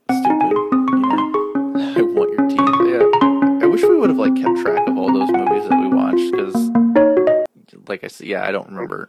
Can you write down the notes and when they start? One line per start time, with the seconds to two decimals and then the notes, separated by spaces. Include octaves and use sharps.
0.09 C4 F#5
0.25 G#5
0.30 D#4
0.41 G#5
0.51 G#4 C6
0.72 C4 D#6
0.88 C#6
0.93 C4
1.04 C6
1.11 A#5
1.13 D#4
1.18 C6
1.34 G#4 C#6
1.55 C#4
1.75 C#4
1.96 F4
2.17 G#4
2.38 C#4
2.59 C#4 C#6
2.67 D#6
2.73 C#6
2.80 F4
3.01 G#4
3.13 A#5
3.21 C#4 C6
3.42 C#4
3.63 F4
3.83 G#4
4.05 C4
4.25 C4
4.46 F4 A#5
4.68 G#4
4.77 G#5
4.87 C4
5.08 C4 A#5
5.21 G#5
5.29 F4
5.34 F#5
5.47 G#5
5.51 G#4
5.70 C4 G#5
5.92 C4
6.13 F4
6.33 F#4
6.55 A#3
6.75 A#3
6.96 D#4 C#5
7.17 F#4
7.27 D#5